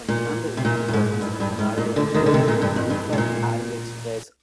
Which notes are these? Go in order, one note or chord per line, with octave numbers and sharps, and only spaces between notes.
A#2
C3
A#2
G2
G#2
G2
G2
G#2
A#2
D2 D3
D#2 D#3
D3
C3
A#2
G2
F2
G2
C3
A#2